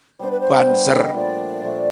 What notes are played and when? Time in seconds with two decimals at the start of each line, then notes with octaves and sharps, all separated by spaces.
0.19 G3 B3 D4 C5
0.30 B4
0.39 C5
0.67 G3 B3 D4
1.04 D#5
1.14 A#2 F3 A3 D5
1.62 A#2 F3 A3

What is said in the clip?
banser.